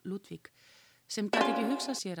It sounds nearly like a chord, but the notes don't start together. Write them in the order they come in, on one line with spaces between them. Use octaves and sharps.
E4 C#4 F4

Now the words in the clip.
Ludvík sem gæti ekki hugsa sér